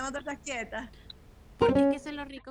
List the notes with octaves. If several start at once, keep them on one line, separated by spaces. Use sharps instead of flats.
A#4
C4
C#4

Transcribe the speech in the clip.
no te estás quieta. Porque es que eso es lo rico